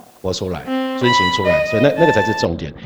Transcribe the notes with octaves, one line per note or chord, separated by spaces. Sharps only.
C4
B5
D#5
A5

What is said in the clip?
活出来，遵行出来，所以那那个才是重点。